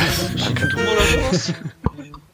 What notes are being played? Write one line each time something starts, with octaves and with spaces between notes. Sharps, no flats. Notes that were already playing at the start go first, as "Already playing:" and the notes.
F#2 F4 C#5
B2
G6
A3 F4 A#4
F1 D2 D#3 E3 D#6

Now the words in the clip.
Dumm oder sowas?